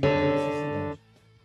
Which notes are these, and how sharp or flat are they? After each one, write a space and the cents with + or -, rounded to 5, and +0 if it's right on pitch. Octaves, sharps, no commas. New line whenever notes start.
D3 +0 C#5 +0